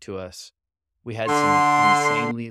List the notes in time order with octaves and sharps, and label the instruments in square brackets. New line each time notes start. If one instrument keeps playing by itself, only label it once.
[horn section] D3 C6